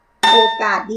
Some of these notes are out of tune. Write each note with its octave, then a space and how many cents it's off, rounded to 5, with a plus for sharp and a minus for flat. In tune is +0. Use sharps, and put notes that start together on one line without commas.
A5 +45